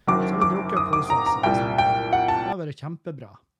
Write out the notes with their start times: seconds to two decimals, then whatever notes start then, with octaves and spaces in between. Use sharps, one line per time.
0.07 F#1 F#2 D#3 F#3 D6
0.41 D6
0.77 D#6
0.93 D6
1.10 A#5
1.26 A#5
1.43 C2 A#2 G3 G5
1.78 G5
2.13 F#5
2.28 A5